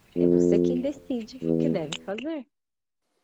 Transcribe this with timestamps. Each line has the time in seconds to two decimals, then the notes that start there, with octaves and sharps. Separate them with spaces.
0.16 F2
1.42 E2